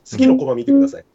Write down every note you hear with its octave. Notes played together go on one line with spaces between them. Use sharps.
C4
C#4